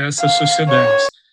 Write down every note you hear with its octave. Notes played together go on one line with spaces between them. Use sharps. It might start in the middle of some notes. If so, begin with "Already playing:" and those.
F5
C#5